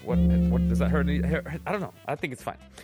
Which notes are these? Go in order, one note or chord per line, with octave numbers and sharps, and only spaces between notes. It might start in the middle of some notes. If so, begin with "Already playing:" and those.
D2 F3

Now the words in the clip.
What what does that hurt? I don't know. I think it's fine.